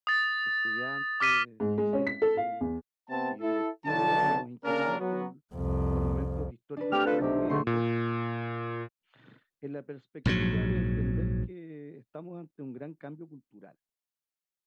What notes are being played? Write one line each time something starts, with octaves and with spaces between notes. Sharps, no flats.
D#6 A6
D6 F6 B6 D#7
G#2
G#3
C#4
B6
A4
F5
E2
C3 B3 C4 A5
E4 A4
B1 D3 A5
C#3 A#3 C#4 D4 A#4
F#3 B3 F#4
C2 F2
D4 B4
A3 C4 G4 F6
F4 A4 B4
B1 C3 G4
G#2 D3 A3 C6 C#6
A#2
A#1 G#2 C3 F#3